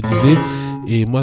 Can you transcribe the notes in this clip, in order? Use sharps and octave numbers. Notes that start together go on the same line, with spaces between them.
A2
F3
B2
E3
C#3